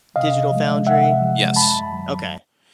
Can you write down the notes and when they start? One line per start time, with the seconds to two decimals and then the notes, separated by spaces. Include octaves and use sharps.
0.16 C3 D#5 F5
0.51 F3 G#3
0.87 C3 E5 F#5
1.21 F3 G#3
1.56 F#2 A5 B5
1.92 D#3 F#3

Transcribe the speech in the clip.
Digital Foundry? yes, Okay.